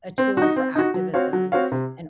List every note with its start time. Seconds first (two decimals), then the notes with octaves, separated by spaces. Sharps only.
0.18 C4
0.37 D#4 F#4
0.56 C4
0.75 D#4 F#4
0.94 F#3
1.14 C4 F#4 C#5 F5
1.33 F#3
1.52 C4 F#4 C#5 F5
1.72 C3